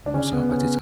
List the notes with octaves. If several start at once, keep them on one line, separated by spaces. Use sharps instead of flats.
D4
C#3 C#4
B3
C#3 C#4